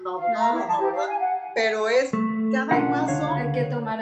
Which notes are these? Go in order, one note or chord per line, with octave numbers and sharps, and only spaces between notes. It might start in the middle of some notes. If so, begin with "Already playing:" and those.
F5
A#5
E4
A5
G4
F5
G#5
F#5
A3
B1 C#4 D4 F4 F#5
C#2 D3 C#5 F5